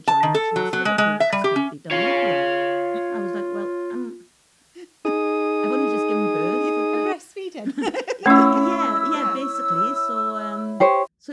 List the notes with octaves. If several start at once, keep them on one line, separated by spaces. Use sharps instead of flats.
A5
D#3
A4
F#3
F#3
G#3
G#3
E5
G3
G4
C#4
F4 C#5 F5
D#4 G#4 D#6
A3 C#4 E4 C#5 E6
G4 C5 C#5